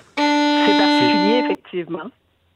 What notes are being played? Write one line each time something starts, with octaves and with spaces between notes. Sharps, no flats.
D4